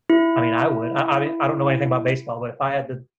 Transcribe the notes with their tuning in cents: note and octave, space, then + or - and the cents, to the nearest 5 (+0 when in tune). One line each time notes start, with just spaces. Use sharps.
E4 +10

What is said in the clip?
I mean, I would. I, I mean, I don't know anything about baseball, but if I had the